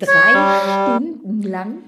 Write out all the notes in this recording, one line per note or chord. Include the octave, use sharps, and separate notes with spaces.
C#5
G3
G3